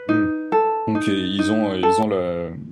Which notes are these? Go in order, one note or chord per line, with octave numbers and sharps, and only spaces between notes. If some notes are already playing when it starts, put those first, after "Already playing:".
Already playing: B4
D#4
A4
D#4
D#4
A4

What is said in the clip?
Hmm. Donc ils ont ils ont le,